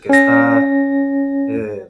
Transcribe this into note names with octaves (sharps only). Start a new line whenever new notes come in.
C#4 A#6